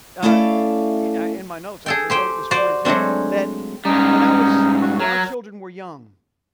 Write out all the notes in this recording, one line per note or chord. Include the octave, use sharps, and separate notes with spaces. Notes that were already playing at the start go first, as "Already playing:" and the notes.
A3 C#4 E4 A4 D5 F5
G#4 A4 G5
G4 C5 G5
F#4 C5 D5
F#3 G#3 A3 C4 D4
G#2 G3 C#4 D#4
F#4
F#3 A#4